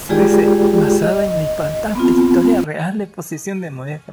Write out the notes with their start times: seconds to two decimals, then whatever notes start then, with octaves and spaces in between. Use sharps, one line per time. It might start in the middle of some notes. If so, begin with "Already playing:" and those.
0.09 G#3 F4 G4 G#4 D5 G5
1.02 D#5
1.95 B3 C4 F4